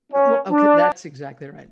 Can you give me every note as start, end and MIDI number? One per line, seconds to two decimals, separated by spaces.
0.13 0.38 61
0.51 0.90 62